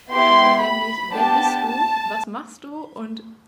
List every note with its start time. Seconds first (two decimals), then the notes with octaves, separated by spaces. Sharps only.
0.11 B3 E4 G4 C6
0.61 B5
1.12 B3 D4 G4 A5
1.63 A5